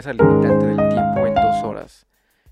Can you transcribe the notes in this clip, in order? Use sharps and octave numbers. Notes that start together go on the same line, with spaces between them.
G#2 D#3 G#3 C#4 A#4
C5
D#5
F5
C#5
F5